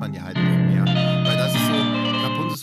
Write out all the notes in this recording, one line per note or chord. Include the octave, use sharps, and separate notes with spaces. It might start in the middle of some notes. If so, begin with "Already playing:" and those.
Already playing: D3 G#3 C4
C3 F3 G#3 D4
F5
D#5
D#5
A#2 G3 A#3 D4 D#5
D#5
D5
C5
D5
C5